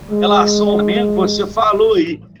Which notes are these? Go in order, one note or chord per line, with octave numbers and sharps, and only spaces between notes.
G#3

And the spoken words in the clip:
Em relação ao Flamengo, você falou aí,